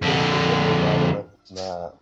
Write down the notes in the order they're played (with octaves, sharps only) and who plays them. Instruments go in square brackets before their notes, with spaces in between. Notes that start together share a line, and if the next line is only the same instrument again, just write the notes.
[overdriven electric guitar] F2 D3